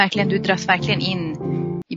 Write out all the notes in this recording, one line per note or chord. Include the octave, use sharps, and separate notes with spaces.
F2 D3 A3
D2 C3 F3 C4
F2 D3 F3 C4 G4